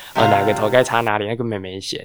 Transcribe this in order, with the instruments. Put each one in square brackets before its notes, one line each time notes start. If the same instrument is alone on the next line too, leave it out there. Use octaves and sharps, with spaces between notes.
[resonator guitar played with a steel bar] C3 G3 F4 F5